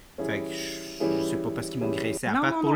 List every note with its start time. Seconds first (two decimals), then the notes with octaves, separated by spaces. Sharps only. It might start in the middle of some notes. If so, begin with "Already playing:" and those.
0.18 E3 G3 C#4 E4 G#4
1.00 E3 G3 C#4 E4 G#4
1.81 E3 G3 C#4 E4 G#4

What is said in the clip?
Fait que je, je sais pas parce qu'ils m'ont graissé à Non, patte non, pour